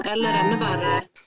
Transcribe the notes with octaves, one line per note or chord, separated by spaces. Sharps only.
D3 E3 F3 A3 D4 D#4
A2 C#3
A2 D4 G#4 B4 B5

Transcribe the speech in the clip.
Eller ännu värre,